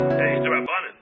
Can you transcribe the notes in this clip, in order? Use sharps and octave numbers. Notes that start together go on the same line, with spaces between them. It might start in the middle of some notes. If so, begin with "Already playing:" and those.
Already playing: C#3 E3 B3 F#4
E4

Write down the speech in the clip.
eh, a drabanan.